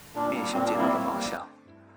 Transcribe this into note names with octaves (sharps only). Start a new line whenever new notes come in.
A#2 D4
G3 A#3
A#2 C4
D4
G3 A#3
C4 E4
A2
G3 A#3